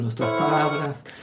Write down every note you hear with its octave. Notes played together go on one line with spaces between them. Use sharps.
E4 A4 C5 C#5 F#5 C#6 F6